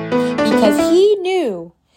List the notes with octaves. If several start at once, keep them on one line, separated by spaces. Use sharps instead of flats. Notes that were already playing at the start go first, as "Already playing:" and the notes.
Already playing: A2 E3 A3
B3 B4
D4 D5
B3 B4
D4
E4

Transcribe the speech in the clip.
Because he knew